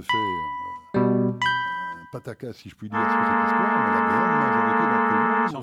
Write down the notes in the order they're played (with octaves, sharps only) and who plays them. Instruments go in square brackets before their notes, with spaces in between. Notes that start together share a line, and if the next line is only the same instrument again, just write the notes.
[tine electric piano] B5
B2 G3
B5 G6
[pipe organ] G#3 A#3 A4